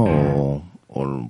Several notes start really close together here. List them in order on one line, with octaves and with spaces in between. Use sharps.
F3 F#2 D#3